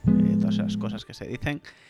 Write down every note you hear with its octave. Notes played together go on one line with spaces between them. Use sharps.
A2 F3 G#3 B3